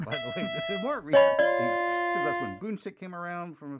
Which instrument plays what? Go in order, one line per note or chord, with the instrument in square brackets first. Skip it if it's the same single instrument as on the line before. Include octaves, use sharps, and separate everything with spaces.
[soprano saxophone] E5
[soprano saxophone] C#4 [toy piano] C#5 D#5 B5
[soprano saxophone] F4 [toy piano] D5